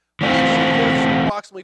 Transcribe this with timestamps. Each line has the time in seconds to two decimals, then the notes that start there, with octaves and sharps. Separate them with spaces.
0.21 E3 A3 C4 F4